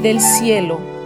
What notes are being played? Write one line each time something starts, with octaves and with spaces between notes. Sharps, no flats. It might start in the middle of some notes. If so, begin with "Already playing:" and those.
Already playing: A3
G5
A5